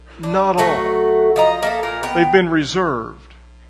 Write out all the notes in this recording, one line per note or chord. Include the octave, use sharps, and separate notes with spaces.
D4
F#3 A3 F#4 A4
F3 D#5 A#5
A#3 A4 E5
A#2 A#3 A#4
B3 G5